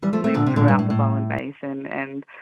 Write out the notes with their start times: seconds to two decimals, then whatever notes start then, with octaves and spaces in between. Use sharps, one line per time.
0.02 E3 G3
0.13 F3 A3
0.24 A3 C4
0.34 A#2 D3
0.46 C3
0.56 A#2 D3
0.68 G2
0.79 A2
0.90 A2